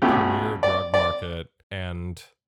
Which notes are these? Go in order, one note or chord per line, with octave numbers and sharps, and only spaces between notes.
C#2 B2 A3 C#4 G4
D5
D5